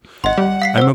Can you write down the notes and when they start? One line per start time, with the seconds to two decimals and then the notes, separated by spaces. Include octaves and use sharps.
0.24 G#1 D#5 F#5 C6
0.38 G3
0.62 F5 B6 C7
0.78 C5 E6